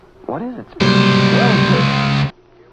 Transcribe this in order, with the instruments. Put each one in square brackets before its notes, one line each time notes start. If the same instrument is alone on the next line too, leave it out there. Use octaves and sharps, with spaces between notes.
[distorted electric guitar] C#2 C5 [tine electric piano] C3 F#3 A#3 [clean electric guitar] G3